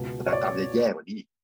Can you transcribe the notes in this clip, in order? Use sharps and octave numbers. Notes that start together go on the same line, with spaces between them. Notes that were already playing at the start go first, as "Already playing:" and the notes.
Already playing: C#2 B2
C#5
D5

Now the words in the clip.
สถานการณ์จะแย่กว่านี้อีก